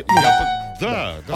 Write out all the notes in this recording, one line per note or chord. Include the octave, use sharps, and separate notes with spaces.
A#5
G5
F#5